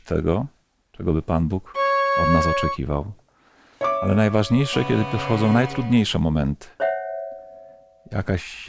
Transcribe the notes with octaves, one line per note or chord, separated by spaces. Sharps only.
C#5 C#6
C#5 E5 D6
C#3 B3
C5 C#5 E5 F#5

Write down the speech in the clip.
tego, czego by Pan Bóg od nas oczekiwał. Ale najważniejsze, kiedy przychodzą najtrudniejsze momenty, jakaś,